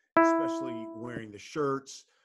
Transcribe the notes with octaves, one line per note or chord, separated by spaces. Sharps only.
E4